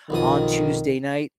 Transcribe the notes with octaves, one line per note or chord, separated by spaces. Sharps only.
B1 F2 D#3 D#6